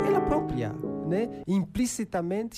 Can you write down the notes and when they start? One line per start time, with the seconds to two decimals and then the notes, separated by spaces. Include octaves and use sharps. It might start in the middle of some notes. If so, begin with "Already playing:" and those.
Already playing: C3 D#3 G#3 C#4 G4 A4
0.13 F#4
0.36 D#3
0.83 G#3 C#4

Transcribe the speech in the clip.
ela própria, né? Implicitamente